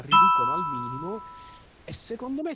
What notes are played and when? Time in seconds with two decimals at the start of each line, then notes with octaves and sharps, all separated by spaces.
0.11 B5 E6 E7 G7